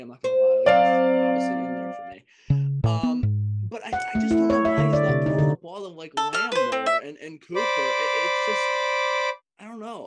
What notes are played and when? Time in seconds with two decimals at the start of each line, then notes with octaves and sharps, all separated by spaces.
0.24 C5
0.66 F#3 C4 D5 F5
2.50 C#3
2.84 A2
3.03 B3
3.23 G#2
3.93 F#5
4.15 A3
4.31 E4
4.50 C#5
4.65 E5
4.78 D3
4.93 D5
5.09 C3
5.26 D#4
5.38 D3
6.17 A4
6.33 A4 F6
6.52 B4 C5
6.72 C4
6.86 E5
7.56 C5 D5 B5 D6